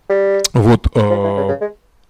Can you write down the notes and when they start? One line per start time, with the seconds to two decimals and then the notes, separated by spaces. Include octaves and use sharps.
0.09 G3
1.10 F3
1.23 E3
1.36 C#3
1.48 C#3
1.61 G#3